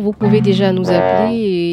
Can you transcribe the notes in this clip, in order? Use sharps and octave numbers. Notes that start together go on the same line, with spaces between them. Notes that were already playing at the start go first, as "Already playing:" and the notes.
C3 F#3 A3
F#2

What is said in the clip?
Vous pouvez déjà nous appeler